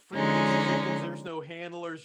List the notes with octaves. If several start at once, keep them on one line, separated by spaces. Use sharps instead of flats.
D3 F3 G#3 C#4 D#4